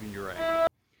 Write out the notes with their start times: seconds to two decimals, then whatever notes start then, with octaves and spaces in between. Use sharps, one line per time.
0.37 E4